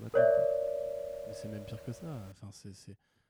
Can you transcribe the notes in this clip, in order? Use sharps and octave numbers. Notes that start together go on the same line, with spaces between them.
A#4 C#5 D5 E5